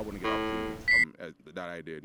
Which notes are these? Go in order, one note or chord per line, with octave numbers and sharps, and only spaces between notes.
A2
B6 C7